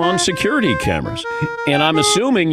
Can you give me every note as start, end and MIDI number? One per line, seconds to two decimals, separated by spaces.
0.02 0.23 65
0.30 0.65 72
0.65 0.82 72
0.84 0.97 80
1.04 1.20 64
1.24 1.56 70
1.57 1.69 70
1.72 1.87 79
1.94 2.16 68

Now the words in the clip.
on security cameras. And I'm assuming